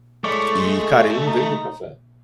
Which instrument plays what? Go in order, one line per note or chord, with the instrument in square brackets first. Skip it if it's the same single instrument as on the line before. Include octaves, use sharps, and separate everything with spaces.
[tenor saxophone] G#3 [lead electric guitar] A3 [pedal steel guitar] E4 C#5 D5
[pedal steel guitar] C6
[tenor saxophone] D#4